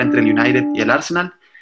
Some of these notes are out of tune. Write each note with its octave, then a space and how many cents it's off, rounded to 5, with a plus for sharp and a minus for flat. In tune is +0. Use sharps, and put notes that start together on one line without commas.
D4 +0